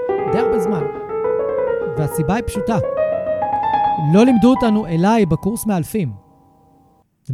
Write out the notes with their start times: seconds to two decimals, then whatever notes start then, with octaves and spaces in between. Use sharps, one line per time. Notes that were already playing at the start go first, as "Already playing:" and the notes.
Already playing: B4
0.09 G4
0.18 G#4
0.28 A4
0.37 A#4
0.51 G#4
0.66 G#4
0.81 G#4
0.95 G#4
1.09 A4
1.24 B4
1.39 C#5
1.49 C5
1.58 B4
1.67 A#4
1.81 G#4
1.97 G#4
2.11 A#4
2.55 B4
2.69 C5
2.84 C#5
2.97 D#5
3.12 E5
3.26 D#5
3.42 G#5
3.53 G#5
3.63 A5
3.73 G#5
3.84 G#5
4.28 G5
4.56 B5